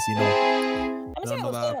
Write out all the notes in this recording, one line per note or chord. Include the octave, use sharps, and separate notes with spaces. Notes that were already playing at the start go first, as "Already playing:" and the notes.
Already playing: A5
C4 E4 G#4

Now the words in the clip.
sí no. A mí sí me gustó.